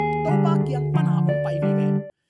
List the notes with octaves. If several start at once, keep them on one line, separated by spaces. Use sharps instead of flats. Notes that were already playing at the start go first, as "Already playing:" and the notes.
Already playing: D#2 G#4
D3 G3
D2
D3 F3
D2 D5
D3 G3